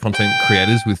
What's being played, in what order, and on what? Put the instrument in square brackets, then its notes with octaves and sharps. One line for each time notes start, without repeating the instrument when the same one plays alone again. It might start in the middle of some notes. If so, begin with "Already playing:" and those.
[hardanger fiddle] G5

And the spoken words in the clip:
content creators with